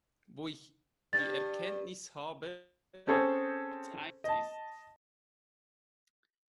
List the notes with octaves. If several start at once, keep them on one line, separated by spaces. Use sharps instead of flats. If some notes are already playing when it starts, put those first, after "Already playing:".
G2 A6
C4 C#4 G#4 A4 C5 C#5
D#5 A5